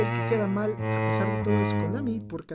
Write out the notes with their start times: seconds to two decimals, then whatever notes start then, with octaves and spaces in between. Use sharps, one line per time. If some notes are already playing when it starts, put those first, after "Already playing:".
Already playing: A#2
0.80 A2
1.46 G#2